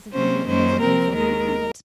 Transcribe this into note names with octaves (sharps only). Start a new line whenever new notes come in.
C3 F#3 A#3 C#4 C5
F#2 D#3 A#3 C#4 C5
C3 F3 C4 A#4
D#2 D#3 G#3 A#4